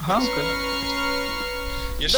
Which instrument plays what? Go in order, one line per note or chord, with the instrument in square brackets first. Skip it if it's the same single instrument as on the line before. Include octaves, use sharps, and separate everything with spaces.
[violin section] C#4 B4 A#5 C#6 F6 C7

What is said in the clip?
Aha, Jeszcze